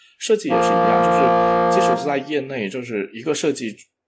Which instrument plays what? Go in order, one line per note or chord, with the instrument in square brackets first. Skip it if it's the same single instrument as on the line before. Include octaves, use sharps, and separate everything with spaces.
[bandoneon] F3 A#3